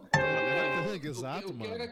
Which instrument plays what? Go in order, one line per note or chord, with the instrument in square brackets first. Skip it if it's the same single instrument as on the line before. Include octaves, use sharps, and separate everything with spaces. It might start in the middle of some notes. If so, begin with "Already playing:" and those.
[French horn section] C#4 G4 C5 [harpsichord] A5